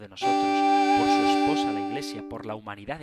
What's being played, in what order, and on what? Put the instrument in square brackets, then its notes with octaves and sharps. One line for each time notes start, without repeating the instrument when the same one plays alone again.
[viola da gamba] D4 G4 [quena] G5